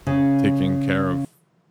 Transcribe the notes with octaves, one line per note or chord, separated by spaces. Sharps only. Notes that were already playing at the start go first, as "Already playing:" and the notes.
C#3